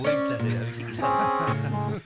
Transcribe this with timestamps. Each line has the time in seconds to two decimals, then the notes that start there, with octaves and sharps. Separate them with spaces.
0.04 C#4 D5
0.39 A#2
1.02 C4 C#4 G#4
1.47 A2 C#3
1.72 G#3